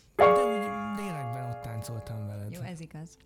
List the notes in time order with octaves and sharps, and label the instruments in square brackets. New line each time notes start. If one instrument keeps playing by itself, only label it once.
[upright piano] G#4 D5 F5 C#6